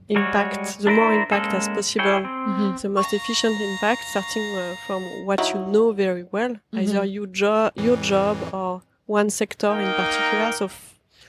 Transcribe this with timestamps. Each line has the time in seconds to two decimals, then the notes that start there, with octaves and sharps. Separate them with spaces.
0.16 G3 G#3 F#4 C#5
0.87 D4 E4 A#4 C5
1.32 G#3 A#3 C#4 A4
1.99 E4 G#4 C#5 G5
2.25 C4
2.97 F5 A#5 C#6
5.38 F#3 D#4 E4
7.78 F2 A2 E3
9.70 A#3 D#4 A#4 G5